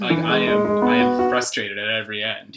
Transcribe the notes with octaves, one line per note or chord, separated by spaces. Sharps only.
E3
G#3
G#3
G#3
B3
F#4
F#4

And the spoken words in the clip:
like I am I am frustrated at every end.